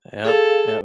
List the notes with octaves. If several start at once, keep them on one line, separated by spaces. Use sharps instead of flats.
G#4 A4 F5